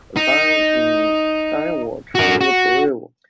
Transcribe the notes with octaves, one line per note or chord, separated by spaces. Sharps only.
D#4
F#4 A#4
F#4